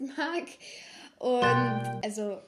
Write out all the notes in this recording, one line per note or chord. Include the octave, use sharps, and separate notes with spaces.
B2 G3 A#3 F4 G5 C6 F#6 A6